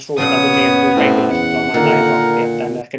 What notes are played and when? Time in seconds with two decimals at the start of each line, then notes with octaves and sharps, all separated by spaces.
0.18 A#2 C#3 F3 B3 C#5 D#6
0.54 F#2
0.96 A2 C4
1.31 E2 F#5
1.74 A#2 D3 D#3 A#3 A#4